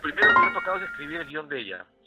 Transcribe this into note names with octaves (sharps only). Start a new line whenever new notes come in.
A#6
F6
C6
C#7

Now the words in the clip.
primero que le ha tocado es escribir el guion de ella.